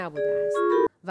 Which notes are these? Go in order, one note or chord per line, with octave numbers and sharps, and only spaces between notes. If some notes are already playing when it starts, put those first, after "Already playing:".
G#4 D5
F4 G#4 C#6
E4 F#4 G4 A4 A#4 B5